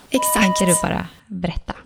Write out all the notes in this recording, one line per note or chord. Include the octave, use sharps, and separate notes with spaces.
D#5 B5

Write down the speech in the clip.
Exakt. Tänkte du bara berätta?